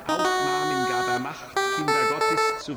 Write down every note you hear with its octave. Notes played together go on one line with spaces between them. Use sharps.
D#4
D#4
F#4
G4
A4
A4
A4